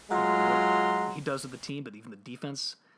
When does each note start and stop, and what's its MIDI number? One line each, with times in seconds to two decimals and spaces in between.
0.11 1.15 54
0.11 1.15 56
0.11 1.15 65
0.11 1.15 82
0.11 1.15 84